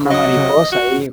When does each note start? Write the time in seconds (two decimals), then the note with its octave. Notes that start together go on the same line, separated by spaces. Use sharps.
0.10 F#3 D#5 D#6
0.72 F#4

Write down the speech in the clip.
Una mariposa ahí.